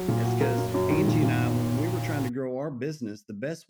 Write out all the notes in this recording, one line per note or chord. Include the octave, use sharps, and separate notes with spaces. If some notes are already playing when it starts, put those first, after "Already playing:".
Already playing: F#3
A#2
F#4
A#3
F#2
F#2
D#3
A#2
A#2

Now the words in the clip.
is because Angie and I, when we were trying to grow our business, the best